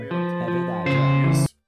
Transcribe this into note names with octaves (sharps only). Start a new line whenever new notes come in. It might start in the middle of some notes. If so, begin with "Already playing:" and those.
Already playing: B4
F3
F3
C#3 C5
E3